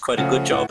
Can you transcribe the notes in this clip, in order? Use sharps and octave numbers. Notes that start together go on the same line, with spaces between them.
C#3 F3 A3 F#5
A2 F#5